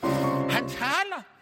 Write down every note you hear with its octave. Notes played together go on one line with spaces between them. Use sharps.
C#2 C3 G3 C#4 C6
C6
C#6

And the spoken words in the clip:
Han taler,